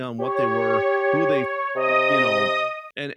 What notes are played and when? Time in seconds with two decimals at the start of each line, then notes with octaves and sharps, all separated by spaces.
0.19 G4 C#5
1.76 C3 D#5 D#6